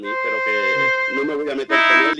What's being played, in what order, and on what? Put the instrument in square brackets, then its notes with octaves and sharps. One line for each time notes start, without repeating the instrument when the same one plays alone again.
[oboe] C5
[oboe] D#4 [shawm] E4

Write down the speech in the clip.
mí, pero que no me voy a meter con él